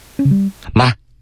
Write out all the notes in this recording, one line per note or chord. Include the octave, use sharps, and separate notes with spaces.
C#4
C#3
G3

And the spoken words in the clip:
妈，